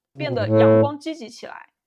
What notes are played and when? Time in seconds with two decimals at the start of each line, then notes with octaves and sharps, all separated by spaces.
0.18 C#3
0.26 B2
0.35 G#2
0.44 A2